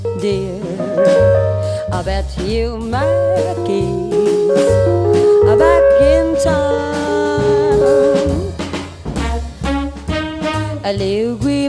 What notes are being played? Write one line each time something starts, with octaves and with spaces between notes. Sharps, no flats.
A#4
D#5
C#5
A#4
D#5
C#5
A#4
F4
F4
G#4
C#5
A#4
F4
G#4
G#4
A#4
C#5
C#5
C#5
A#4
G#4
G#4
G#4
C#5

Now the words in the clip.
dear. I bet you Mackey's back in town. Louis